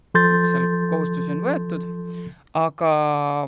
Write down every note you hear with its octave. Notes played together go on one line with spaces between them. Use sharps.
F3 A4 C6 G6 A6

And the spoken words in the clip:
seal kohustusi on võetud. Aga